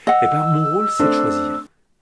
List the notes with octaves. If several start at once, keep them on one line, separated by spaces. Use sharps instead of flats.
D#5 F#5 E6
A3 C4 D4